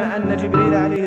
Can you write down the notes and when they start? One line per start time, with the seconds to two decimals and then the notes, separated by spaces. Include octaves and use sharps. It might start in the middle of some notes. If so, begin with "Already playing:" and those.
Already playing: A3
0.23 F#2
0.54 D#3 E6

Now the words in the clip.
أن جبريل عليه